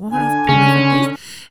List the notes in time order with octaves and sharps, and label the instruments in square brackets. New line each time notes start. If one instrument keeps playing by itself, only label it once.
[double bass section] D3 [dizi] G#5
[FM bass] C#3 [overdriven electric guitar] C#4